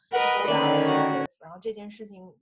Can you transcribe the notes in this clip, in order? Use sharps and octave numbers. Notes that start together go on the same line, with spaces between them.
A#4 B4 D#5 F#5
D3 D#3 A#3 C#4 D5
F#4